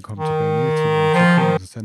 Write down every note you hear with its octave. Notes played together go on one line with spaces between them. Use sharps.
D#3
F3
D#3